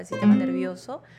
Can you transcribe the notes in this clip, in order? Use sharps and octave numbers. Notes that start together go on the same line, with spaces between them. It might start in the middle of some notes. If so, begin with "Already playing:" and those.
C5
G#3
C4